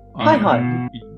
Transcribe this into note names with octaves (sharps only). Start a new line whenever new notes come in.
A2
B2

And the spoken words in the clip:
うはいはい。グッピー